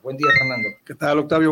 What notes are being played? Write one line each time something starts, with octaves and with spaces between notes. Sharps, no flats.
E6
A#6
C7